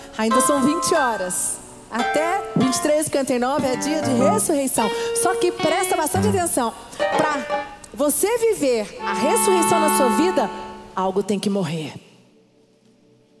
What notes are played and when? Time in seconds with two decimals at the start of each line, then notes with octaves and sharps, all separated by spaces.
0.31 D#4 C5 E5
0.95 A5 D6 G6
1.99 A4 E5 F5 G5
2.60 A#3 F4 F#4
3.59 D4
3.73 G3
3.86 G5
4.03 A#2 F5
4.19 G3 D#6
4.78 A#4 A#5
5.60 F#4
6.15 G2
7.00 D5 D#5 G5 A#5
7.12 C#4 A4 A#4 C5
7.31 D4
7.50 D4 G#4 D5
9.00 G#3 F#4 A4